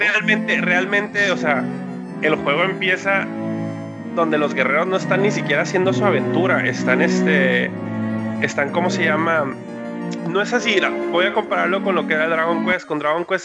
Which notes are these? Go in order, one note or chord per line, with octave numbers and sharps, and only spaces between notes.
F3 A3 C4
C#3 F#3 B3
E3 G#3 C#4 E4 G4
A2 E3 A3 C#4 E4
F#3 A#3 D#4
D3 F3 G#3 B3 D#4
B2 G#3 C4
F#3 B3 D#4
A2 F3 A3 C#4
B2 G3 A#3 D#4
F3 A#3 D4
A3 D4 F4 G#4 C5
G3 A#3 C#4
F3 A3 C#4 E4